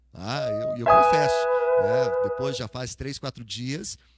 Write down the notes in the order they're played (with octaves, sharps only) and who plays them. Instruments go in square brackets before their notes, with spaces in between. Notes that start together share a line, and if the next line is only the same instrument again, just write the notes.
[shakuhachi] D#5
[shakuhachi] B4 [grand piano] E5 G#5 D#6